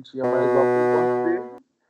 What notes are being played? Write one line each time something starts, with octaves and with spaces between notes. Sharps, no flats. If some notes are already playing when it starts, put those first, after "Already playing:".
B2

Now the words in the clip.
tinha mais alto no board dele,